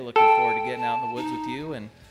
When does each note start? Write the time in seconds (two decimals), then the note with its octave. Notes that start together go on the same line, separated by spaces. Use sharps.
0.16 A4 G5
0.77 A5
1.16 D#4